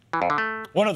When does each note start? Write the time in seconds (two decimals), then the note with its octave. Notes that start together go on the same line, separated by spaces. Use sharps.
0.13 E3
0.22 F2
0.30 D3
0.38 A3